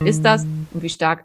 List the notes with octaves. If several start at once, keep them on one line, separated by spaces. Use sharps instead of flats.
D#3